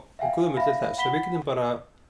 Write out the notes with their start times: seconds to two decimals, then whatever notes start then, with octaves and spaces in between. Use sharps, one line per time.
0.19 E5 F5 G5 G#5
0.57 E5 F5 B5 A#6
0.98 F#5 B5 B6 G7